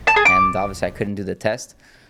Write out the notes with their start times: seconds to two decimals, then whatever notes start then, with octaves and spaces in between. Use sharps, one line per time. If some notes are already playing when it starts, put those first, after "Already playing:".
0.07 A5
0.16 G#4
0.25 D6